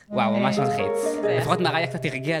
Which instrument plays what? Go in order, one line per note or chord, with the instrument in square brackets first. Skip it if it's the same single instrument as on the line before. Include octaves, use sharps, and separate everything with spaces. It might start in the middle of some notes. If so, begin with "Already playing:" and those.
[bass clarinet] G#3
[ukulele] G#4 A4 F5
[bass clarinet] A#4 [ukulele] C#5
[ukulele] D4 D#5
[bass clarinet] B2 [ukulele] G#4 D#5
[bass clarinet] C3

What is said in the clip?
וואו, ממש אה, מלחיץ. כזה- לפחות מראיה קצת הרגיעה